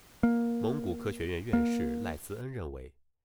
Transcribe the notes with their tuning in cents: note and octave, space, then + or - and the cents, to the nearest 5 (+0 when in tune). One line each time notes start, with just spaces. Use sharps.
A#3 +10
A#3 +20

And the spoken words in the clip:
蒙古科学院院士赖斯恩认为，